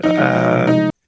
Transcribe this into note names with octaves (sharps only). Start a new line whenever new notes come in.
F3 D#4
G#3
F3
C3
G#3 D#4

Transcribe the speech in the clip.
Äh,